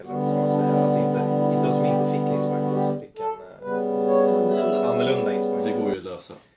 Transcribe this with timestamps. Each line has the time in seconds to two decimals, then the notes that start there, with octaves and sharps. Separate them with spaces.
0.05 D3 G3 B3 F#4
0.27 C#4
0.50 D4
0.71 C#4
0.94 C#4
1.16 D4
1.39 E4
1.54 E4
1.60 F#4
1.83 G4
2.27 F#4
2.62 F#4
2.72 G4
3.17 A4
3.61 C#3 G3 B3 B4
4.06 C#5
4.51 E5